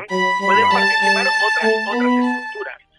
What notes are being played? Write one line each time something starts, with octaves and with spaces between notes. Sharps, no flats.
F#3 B5
G3 B5
G3 A5
G3 A5
A3 A5
B3 B5
A5